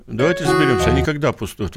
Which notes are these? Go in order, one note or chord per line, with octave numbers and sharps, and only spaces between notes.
C#5
E3 F#4 G#4
D#2 F3 D#5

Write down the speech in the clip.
Давайте разберемся, они когда пустуют?